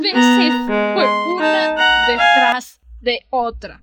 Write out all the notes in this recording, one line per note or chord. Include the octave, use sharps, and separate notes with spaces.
B3 A#5
G#3
C6
D#4 A5
F#5 A#5
F5 G#5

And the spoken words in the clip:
veces fue una detrás de otra.